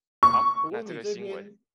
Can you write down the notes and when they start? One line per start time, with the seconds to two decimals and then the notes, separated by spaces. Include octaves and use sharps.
0.23 C#6